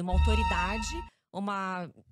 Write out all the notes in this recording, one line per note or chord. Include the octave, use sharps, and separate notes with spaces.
G1 D2 A#5 E6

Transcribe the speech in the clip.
Uma autoridade, uma